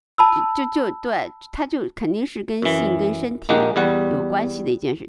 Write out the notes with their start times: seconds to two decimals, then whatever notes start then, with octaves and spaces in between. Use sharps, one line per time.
0.18 A5 B5 E6
2.62 F#2 E3
3.49 A#1 G#3 A#3 G4 F#5
3.76 E2 G3 F#5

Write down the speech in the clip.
就就就对，他就肯定是跟性跟身体有关系的一件事。